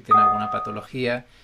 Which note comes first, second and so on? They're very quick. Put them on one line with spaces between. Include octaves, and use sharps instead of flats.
D#6 F#5 D#5